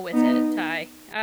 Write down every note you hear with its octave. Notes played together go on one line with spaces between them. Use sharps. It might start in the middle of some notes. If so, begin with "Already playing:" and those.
B3 D#4